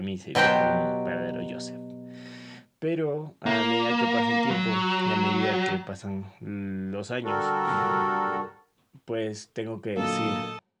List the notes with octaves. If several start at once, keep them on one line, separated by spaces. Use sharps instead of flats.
B2 F#3 G4 C5 G5
A#3
F#3
D3 G3 F#4 A4 A#4
A#2 D3 F#3 A#3 A4 D#5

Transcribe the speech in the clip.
mí sería un verdadero Joseph. Pero a medida que pasa el tiempo y a medida que pasan los años, pues tengo que decir,